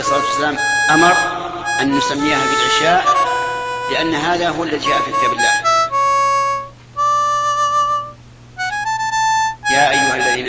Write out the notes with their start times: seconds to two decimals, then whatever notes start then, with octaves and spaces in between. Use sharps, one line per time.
0.04 C#5
0.57 G#5
1.64 G#5
1.91 B4
2.18 A4
3.06 D5
3.14 C#5
3.25 B4
4.85 C#5
5.12 C#5
5.38 G#5
5.64 E5
5.92 C#5
6.98 D5
8.59 F#5
8.71 G#5
8.85 A5
8.98 A5
9.11 A5
9.65 G#5
9.92 G#5
10.19 G#5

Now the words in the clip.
الصلاة والسلام أمر أن نسميها بالعشاء لأن هذا هو الذي جاء في كتاب الله. يا أيها الذين